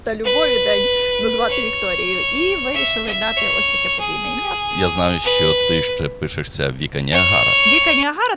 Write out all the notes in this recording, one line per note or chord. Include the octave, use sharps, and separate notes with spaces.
B4
C#5
E5
E5
C#5
G#4
B4
C#5